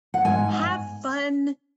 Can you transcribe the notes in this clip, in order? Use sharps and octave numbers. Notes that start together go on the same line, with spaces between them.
F#5
G#2 G#5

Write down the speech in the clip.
have fun